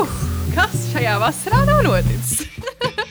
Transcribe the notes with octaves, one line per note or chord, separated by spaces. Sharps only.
E2
A#2
G1 B2 F#3
F1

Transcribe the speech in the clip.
Uh, kas šajā vasarā nav noticis?